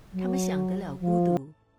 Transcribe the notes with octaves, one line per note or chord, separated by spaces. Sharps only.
F#3
F3